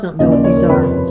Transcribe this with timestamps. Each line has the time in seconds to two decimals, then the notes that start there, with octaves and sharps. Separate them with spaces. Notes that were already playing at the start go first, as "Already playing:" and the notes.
0.19 D#2 C#3 F3 A#3 C#4 D#5
0.32 D5
0.44 C#5
0.56 A#4
0.69 F2 C3 F3 B4